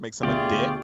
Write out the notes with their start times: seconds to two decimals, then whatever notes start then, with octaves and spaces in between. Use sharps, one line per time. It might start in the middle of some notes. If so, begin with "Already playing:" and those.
0.23 D2 B2 F4 G4 G#4 D5 E5 C#6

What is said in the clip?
makes him a dick.